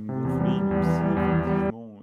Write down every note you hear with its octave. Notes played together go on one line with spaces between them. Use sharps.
C3
E2
G3
G3
E2
E3
G3
E2
E2
G3